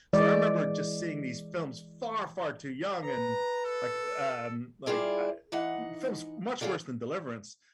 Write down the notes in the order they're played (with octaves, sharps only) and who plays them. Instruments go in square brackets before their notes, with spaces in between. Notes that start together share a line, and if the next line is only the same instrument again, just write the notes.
[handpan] E3 G#3 D5
[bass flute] B4 [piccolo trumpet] A#5
[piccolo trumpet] A4
[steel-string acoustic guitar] G3 E4 F4 G#4 D5
E3 D#4 F#5
D3 F#3 F4 G#4 D5